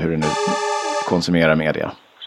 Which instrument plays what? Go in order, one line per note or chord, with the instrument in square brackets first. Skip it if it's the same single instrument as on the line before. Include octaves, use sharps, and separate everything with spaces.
[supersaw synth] G#4 D5 A5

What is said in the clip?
hur du nu konsumerar media?